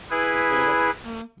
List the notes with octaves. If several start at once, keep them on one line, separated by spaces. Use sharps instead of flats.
E4 G#4 B4